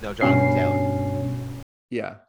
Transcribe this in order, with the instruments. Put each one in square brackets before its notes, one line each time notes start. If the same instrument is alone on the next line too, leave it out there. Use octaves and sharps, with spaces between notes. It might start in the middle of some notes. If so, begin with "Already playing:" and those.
[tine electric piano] G2 B2 C#4 C7